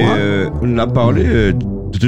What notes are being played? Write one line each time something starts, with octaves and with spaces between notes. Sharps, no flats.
C#3
D#3
A3
D2
A#2
B2
D3
D#2
E1
B2
G2
F#1